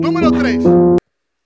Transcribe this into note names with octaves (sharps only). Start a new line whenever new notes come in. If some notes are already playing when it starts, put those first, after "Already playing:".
Already playing: E3
E2
F3